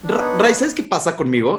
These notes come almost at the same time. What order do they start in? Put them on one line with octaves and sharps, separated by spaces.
D4 B3 B4 D#4 C#5